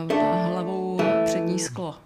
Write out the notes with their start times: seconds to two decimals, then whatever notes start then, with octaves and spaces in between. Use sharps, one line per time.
0.10 A3 D4
0.99 E3 A3